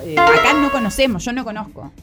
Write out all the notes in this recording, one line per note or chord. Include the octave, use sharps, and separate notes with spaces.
F4
A#4
E5
C#5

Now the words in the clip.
eh, Acá no conocemos, yo no conozco.